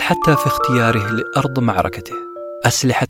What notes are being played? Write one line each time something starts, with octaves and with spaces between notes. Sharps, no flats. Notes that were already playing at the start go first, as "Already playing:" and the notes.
Already playing: D4
F4 A5
D6
D5 C#6
D6
A#4 E6
F6
F4 E6
G6
F4 F6
C#5
A#4
F4
F4 E6
D5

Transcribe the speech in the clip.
حتى في اختياره لأرض معركته أسلحة